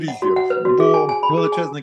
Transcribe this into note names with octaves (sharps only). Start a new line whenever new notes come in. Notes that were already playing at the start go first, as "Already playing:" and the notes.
F#5
F#4
F#5
B4
F#4
G#4
G#5
G#5
B5
G#4
G#5